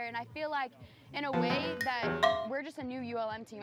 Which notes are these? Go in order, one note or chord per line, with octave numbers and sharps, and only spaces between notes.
F3 B3
F#2
B4
A#6
E2 F#3
E5 F5 C6 D6